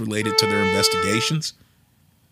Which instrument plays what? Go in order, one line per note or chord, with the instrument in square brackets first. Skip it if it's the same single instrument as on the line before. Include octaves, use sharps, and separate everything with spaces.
[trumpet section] A4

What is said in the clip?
related to their investigations.